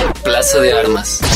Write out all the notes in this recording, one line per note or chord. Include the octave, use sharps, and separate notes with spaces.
D5
C#5
A4